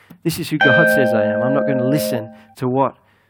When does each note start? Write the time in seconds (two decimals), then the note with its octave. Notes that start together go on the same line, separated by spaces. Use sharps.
0.61 A3 C5 D#5 G5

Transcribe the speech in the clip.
this is who God says I am. I'm not going to listen to what